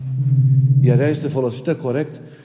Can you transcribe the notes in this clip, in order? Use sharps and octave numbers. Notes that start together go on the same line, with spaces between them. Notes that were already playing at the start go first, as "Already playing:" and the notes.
Already playing: C3
D3
C3
A#2
C3
D3
F3